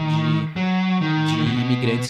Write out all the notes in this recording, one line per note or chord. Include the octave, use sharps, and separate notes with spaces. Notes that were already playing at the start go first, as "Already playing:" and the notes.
Already playing: D#3
F#3
D#3
B2